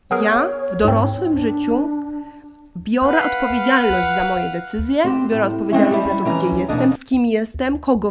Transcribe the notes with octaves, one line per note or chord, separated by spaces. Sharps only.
B3 G#4 A#4 C#5
G#2 C4
D4
B4 F5 F#5
C4 G4
A2
G#3 C4 C#4 E5
G3 E4
E3 C#4 A#5
B2 D#3 A#3 C#4 D4 D#5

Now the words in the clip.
Ja w dorosłym życiu biorę odpowiedzialność za moje decyzje, biorę odpowiedzialność za to, gdzie jestem, z kim jestem, kogo